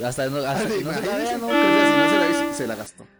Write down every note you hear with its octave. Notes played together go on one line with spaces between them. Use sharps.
D4 E4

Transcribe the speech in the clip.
Hasta, no, hasta que Ah, no se la vea, no creo. O sea, si no se la hizo, se la gastó.